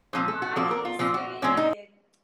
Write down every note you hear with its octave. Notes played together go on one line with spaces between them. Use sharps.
A#2 F3 C4 C5
A4
F#4
A#2 F3 C4 A4
A#4
F4
A#2 F3 C4 F4
F#4
A2 F3 C4 C#4
D#4